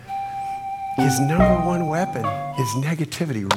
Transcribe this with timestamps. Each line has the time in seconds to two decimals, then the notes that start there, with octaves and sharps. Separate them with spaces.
0.08 G5
0.98 C3 F#5
1.38 B1 D#5 C6
2.24 C#5 F5
2.53 B5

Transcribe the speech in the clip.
His number one weapon is negativity.